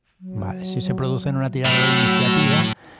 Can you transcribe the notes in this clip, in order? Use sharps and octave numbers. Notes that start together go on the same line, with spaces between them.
F#3
A2 F#3